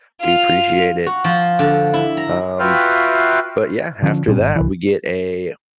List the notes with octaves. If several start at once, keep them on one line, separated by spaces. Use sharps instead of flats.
F4 F6
F#4
F3
D3
E4
A#5
F4 F#4 B4 E5 F5 G5
D3 F3 C#4
A#2 G3 C4 C#4
G#1
C2 E3